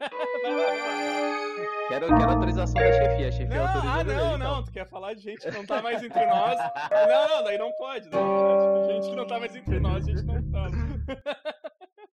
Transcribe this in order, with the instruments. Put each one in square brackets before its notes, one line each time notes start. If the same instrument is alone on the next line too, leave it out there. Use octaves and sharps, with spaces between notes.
[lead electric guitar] B4
[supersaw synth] D4 G5 D7
[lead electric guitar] G#4
[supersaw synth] D#6 C#7
D#5
[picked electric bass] A#1 [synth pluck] A3 A#3 D#4
[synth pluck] A#4 C#5 F5
[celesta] F5
D#5
[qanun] G3 C#4 D5
[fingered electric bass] D#1 G#1 D2 G#2